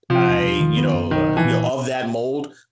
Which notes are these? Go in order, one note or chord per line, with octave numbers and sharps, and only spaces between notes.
C3 F3
E1
E1
D#3
B3
F#2
B1 D#3
B1
E3
A#2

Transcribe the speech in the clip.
I you know uh, you know of that mold,